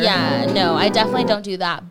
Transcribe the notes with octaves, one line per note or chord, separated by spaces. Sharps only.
A#2 F3 G#3 C4
C#4
C#4
B2 G#3 D#4
F#4
B2 G3 G4
B4
B4
C3 F3 G#3 A#4